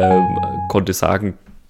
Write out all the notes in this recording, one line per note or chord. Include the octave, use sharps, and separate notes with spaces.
F#5
F#2 G#5